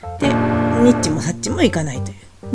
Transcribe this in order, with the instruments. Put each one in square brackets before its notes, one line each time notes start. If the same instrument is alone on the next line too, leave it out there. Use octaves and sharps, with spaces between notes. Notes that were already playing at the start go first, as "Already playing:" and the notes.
[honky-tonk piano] F#1 D#2 [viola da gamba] A#2 [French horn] D4